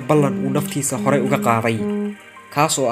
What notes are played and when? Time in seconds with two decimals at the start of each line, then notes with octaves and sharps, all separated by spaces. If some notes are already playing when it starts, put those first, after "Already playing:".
0.16 G3
0.97 G#3
1.79 G#3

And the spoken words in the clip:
ballan uu naftiisa horey uga qaaday kaasoo